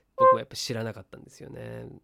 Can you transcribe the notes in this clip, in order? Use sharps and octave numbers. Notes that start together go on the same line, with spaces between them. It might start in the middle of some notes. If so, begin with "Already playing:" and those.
C5